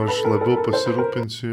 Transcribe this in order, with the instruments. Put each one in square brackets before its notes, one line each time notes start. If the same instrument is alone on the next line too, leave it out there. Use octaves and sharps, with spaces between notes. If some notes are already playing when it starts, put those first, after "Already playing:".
Already playing: [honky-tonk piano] A4
B4
A#4
A4
A#4
C5
B4
A#4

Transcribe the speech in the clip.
aš labiau pasirūpinsiu